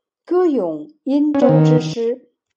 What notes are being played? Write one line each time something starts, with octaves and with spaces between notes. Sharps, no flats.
C#4
B3
D#3